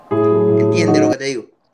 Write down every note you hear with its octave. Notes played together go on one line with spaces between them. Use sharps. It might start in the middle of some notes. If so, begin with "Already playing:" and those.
A2 E4 G#4
F#3 A3
A2
F#3 A3
D#3 D#4 F#4